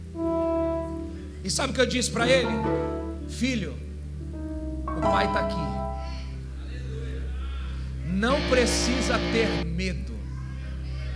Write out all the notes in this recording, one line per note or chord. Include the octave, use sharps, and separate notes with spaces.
E4
E2 D#3 F3 C4
A3 A#4 A5 A#5
D4 E4 F#4 A4 B4
D#4
D#4 C#6
G2 G#3 E5 G5 B5
F3 D4